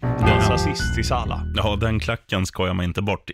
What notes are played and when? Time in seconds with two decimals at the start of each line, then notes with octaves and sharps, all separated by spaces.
0.03 A#1 B2
0.22 G1 D#2 G#2 F3 G4 C7
0.79 D#1 A#1 F#6
1.25 D#1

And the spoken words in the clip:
Det Hans assist till Salah. Ja, den klacken skojar man inte bort.